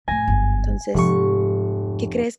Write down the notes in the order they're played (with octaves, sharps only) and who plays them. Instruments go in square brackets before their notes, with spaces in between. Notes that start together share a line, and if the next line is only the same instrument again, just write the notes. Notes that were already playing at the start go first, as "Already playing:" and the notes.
[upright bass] F2 A2 [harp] G#5 A#6
[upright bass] G1 F#2
[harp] F1 C#6 [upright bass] F2 G#2